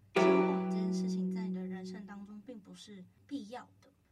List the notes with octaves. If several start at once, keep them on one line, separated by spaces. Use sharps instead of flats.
F#3 E4 G4 B4